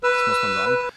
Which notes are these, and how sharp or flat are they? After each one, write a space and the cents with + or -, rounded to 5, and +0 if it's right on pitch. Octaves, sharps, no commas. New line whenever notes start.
B4 +0 E6 +25